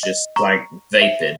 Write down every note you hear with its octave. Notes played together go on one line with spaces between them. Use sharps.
D#5
A#5 C#6
E5 D#7